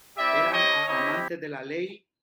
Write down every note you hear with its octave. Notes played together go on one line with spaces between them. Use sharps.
G3 C4 E4 G4 D5 E5
C#5 D#5
C4 E4 G4 C#5 D#5